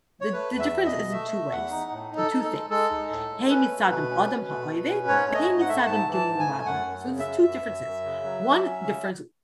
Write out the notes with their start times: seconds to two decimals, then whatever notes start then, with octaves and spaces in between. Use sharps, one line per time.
0.21 C#5
0.33 A3 B4
0.53 E2
0.59 E5
0.72 E2
0.86 D#5
0.92 B2
1.12 A3 E5
1.31 A3
1.51 E2 F#5
1.71 D#4
1.91 A2
2.11 D#4
2.17 A4
2.31 D#4
2.44 A4
2.51 G#3
2.70 G#3 A4
2.90 D#4
3.10 A2
3.29 G#3
3.50 C#4 B4
3.69 A3
3.89 B2 B4
4.09 C#4
4.29 B2
4.48 A3
4.68 B2
4.88 C#4
5.08 G#2 C#5
5.28 A3
5.34 D#5
5.47 G#2
5.60 F#5
5.67 A3 E5
5.77 F#5
5.86 G#2 A5
6.06 E3
6.13 A5
6.27 G#2
6.40 G#5
6.46 A3
6.66 F#2 F#5
6.86 F#2
7.05 C#3
7.19 E5
7.25 F#2
7.45 F#2
7.64 F#2
7.85 F#2
8.05 C#3
8.24 F#3
8.44 F#3
8.64 C#4
8.84 C#3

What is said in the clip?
the, the difference is in two ways, in two things. Hey mitzadim adam ha'oivet, hey mitzadim gilum So there's two differences. One difference